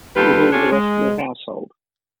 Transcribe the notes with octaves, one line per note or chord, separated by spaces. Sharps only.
D#2 G3 F4 A4 B4
C#4 D4 F4 G4 A4 C#5
G#3